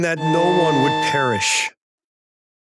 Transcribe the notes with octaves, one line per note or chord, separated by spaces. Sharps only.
D#3 A5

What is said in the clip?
that no one would perish.